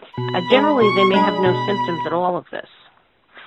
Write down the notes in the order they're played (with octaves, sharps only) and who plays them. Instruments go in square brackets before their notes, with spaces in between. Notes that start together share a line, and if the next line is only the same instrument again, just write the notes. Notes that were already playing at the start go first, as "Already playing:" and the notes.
[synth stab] B2 [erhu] B5
[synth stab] G#3 D4 G#4
[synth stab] B2 [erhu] C#6
[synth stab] G#3 D4 G#4 [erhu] B5
[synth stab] B2 [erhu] B5